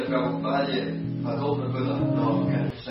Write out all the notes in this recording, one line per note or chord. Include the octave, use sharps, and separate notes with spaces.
E3 C#4
E3
G#3
C#4
G#3
E3
B2
C#4
B2
B2
B2
C#4
C#3 D#4
C#4
F#3
C#3